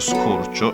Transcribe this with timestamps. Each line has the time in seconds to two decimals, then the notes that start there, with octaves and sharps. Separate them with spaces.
0.08 B3
0.11 F#3
0.15 A4